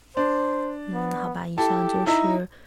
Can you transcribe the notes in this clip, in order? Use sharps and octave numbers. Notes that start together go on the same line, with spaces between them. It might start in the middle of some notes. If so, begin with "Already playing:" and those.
D4 C5
B3
E4 G4 A4 A5
D#4 E4 E5 A#5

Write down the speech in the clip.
嗯，好吧，以上就是